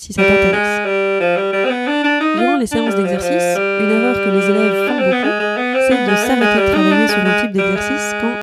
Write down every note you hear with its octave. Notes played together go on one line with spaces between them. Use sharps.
G3
G#3
G3
F3
G3
G3
C4
B3
D4
D4
D#4
F4
D4
G3
F3
G3
F3
G3
D4
C4
B3
G#3
G#3
B3
C4
B3
G#3
B3
G#3
G3
D#4
D4
G#3
G#3
G3
G#3